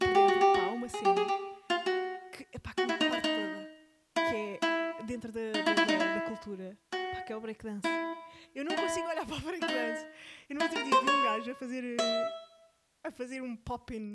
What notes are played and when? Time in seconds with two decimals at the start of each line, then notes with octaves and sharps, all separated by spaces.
0.01 F#4
0.15 G4
0.28 F#4
0.41 G4
0.54 F#4
0.94 G#4
1.05 G4
1.17 G#4
1.28 G4
1.70 F4
1.86 F#4
2.78 F#4
2.89 E4
3.01 D#4
3.12 E4
3.24 D#4
4.16 E4
4.62 E4
5.54 D#4
5.66 E4
5.77 E4
5.88 D#4
6.00 E4
6.92 F#4
7.84 E4
8.70 D#4
8.77 E4
9.62 E4
9.68 D#4
10.60 E4
10.76 A#4
10.92 C5
11.07 C#5
11.99 E5